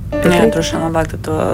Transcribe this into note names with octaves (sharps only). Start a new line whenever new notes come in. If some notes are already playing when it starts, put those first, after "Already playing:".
D4
E4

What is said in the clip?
Jā, droši vien labāk to